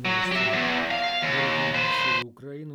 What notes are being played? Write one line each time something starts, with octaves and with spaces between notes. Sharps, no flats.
F#3
G4 E5
E2
F5
D#2
B4 C5